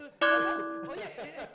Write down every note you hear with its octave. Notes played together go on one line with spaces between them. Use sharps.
E4 D5 C6 D6 F#6 G#6